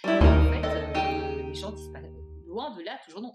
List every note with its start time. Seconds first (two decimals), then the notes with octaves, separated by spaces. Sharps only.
0.04 G3 E4
0.21 D#2 D#4 A#4
0.63 A4 D#5
0.95 D#4 G4